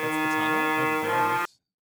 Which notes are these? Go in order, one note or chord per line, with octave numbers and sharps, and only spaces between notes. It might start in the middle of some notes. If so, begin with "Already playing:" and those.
Already playing: D#3
F3